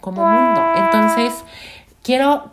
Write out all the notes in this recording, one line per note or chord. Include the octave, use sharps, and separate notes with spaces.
E4